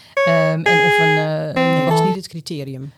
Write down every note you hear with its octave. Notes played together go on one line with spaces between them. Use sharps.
C#5
G#4
C4
A4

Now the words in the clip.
Ehm, en of een, een Nee, dat is niet het criterium.